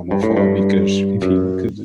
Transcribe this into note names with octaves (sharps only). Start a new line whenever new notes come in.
G2
A2
G2
F#2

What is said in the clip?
homofóbicas, enfim, que de,